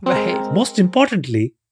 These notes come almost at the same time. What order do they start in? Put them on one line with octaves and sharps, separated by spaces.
C4 A#4 G#3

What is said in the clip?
Right. Most importantly,